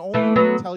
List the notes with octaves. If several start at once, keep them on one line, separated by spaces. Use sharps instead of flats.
E3 A3
F#3 B3